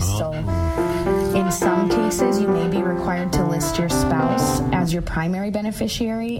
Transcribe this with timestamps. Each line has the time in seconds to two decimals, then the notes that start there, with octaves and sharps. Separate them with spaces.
0.48 E4
0.78 F3
1.06 G3
1.34 F4
1.62 F3 E4
1.90 F3 D4
2.19 G3 C4
2.48 G3 B3
2.75 F3 C4
3.33 D3
3.62 E4
3.89 C3 D4
4.18 B2 C4
4.40 D3
4.46 C3